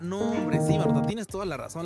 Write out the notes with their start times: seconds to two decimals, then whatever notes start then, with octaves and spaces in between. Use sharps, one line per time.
0.21 A#3
0.37 D#4
0.53 D#3
0.69 D#3
0.85 A#3